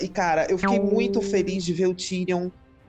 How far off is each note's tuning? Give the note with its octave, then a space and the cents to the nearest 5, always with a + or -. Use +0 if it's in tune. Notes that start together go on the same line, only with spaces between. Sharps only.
G3 +15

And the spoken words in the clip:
E, cara, eu fiquei muito feliz de ver o Tyrion